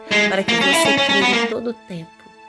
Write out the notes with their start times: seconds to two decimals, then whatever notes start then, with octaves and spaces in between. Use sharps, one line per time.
0.12 G#3
0.48 A#3
0.61 C#4
0.73 E4
0.85 C#4
0.98 C#4
1.09 C#4
1.22 B3
1.33 A#3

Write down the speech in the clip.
para que você creia em todo o tempo